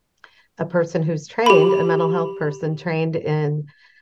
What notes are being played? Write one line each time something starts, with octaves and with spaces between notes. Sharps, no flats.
G4 B5